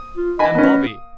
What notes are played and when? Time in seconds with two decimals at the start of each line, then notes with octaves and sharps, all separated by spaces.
0.17 F4
0.39 D#5 G#5 B5
0.55 B3 C#4